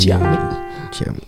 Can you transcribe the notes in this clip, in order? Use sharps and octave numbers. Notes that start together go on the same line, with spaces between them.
F4 G4